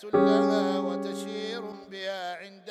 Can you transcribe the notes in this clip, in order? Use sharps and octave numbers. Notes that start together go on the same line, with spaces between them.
G3 C#4 G4 G#4